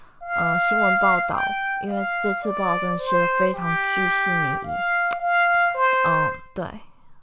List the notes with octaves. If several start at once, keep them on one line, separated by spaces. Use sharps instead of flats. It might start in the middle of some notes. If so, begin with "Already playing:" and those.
F5
G5
F5
D5
C5
G4
F5
F5
C5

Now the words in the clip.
呃新闻报道，因为这次报道真的写的非常巨细靡遗，嗯，对，